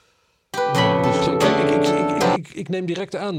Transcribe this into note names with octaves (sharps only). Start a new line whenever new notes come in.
G4 B4
F2 C#3 C#5 B5
A4
D3 A3 C#4 G#4 D5
A4
C3 F3 F#3 B3 G4 G#4